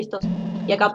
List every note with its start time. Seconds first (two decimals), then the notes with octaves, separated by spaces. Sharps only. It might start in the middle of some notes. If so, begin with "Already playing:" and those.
0.23 F3 F#3 G#3 A3